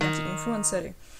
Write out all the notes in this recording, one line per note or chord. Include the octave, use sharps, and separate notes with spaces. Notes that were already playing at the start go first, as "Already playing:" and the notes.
D#3